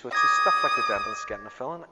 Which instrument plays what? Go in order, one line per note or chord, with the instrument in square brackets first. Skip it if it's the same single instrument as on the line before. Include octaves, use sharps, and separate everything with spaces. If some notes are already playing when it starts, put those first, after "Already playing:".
[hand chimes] D6 G#6 A#6 [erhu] D#6